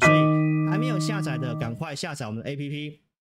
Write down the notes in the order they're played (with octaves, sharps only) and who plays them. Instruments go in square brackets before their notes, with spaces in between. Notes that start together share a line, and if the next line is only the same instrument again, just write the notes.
[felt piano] D#3 D#5 D6 B6 D#7